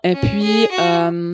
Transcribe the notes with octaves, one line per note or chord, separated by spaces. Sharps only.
C#4
G#4
F#4